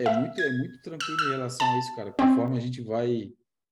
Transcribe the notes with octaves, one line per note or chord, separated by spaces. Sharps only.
E5
G#6
E6
E6
A5
C4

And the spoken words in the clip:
é, muito, é muito tranquilo em relação a isso, cara. Conforme a gente vai.